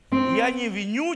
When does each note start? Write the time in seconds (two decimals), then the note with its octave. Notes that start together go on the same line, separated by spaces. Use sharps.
0.12 C4